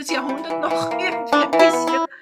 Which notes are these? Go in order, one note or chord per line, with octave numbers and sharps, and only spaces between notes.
E3
G3
E3
E3
A#3
A#3
E3 D4
E3
E4
B3
E4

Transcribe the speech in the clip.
Jahrhundert noch irgendwie ein bisschen